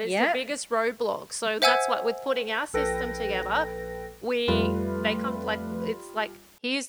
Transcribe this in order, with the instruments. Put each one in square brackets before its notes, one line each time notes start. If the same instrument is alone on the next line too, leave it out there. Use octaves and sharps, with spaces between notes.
[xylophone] C5 E5 F#5 G#5 E6 G#6
[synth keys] A#1 A4 B4 G5 A#6
[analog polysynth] F2 A3 B4 [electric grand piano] G3 F4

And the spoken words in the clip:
is Yeah. the biggest roadblock. So that's what with putting our system together, we they come like it's like here's